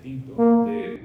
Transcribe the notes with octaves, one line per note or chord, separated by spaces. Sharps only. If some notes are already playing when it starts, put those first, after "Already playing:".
A#3